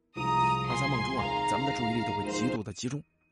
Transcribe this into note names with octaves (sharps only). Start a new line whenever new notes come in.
C2 C3 F3 G#3 F4 A#5 D#6
G#5 C6
D#2 D#3 G#3 C4 F5 A#5
G#2 F3 A#3 F4 G#4 C5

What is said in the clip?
而在梦中啊，咱们的注意力都会极度的集中，